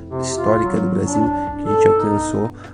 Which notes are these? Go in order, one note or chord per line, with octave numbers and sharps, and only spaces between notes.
C3
F4
F#3
D4
A4
D#4